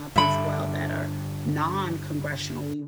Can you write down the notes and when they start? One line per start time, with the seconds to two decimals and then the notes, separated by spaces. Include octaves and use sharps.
0.16 G2 D3 E5 B5